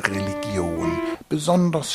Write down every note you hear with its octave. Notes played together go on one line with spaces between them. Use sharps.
D4
E4 F4